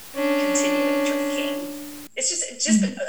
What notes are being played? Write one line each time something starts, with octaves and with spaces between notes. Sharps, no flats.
C#4 D4